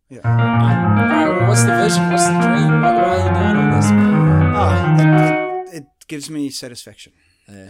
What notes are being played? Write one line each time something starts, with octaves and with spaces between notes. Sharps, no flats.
A#2
A#3
A#2
F3
G#2
A#3
D#4
F#3
A#2
A#3
F4
F3
F3
F4
F3
A#3
D#3
A#3
F4
F#3
F#2
F3
G#3
D3
G#2
G#3
B3
D#3
F#2
B3
F#2
F3
D#3
D#4
F#4